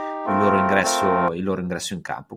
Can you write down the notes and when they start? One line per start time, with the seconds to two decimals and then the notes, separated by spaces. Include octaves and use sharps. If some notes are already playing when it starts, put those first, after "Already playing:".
Already playing: D#4 G4
0.25 A3 C4 F4 A#4
0.83 A3 C4 F4 A#4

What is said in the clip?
il loro ingresso, il loro ingresso in campo.